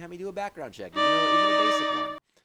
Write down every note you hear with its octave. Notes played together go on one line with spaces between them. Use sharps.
D#4 D5